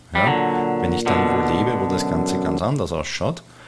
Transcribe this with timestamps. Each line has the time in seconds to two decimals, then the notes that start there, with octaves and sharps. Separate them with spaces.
0.15 G3
0.27 A#2 D3 F#3
1.06 B2 D3
1.87 F#2